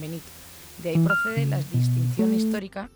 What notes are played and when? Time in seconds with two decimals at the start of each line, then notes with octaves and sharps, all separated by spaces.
0.95 E3
1.10 F6
1.37 C#3
1.74 B2
2.19 A3